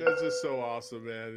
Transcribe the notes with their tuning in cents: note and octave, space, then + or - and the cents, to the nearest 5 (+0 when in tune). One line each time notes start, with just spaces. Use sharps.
B4 +20